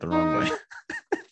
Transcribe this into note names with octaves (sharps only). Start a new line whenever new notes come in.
D#4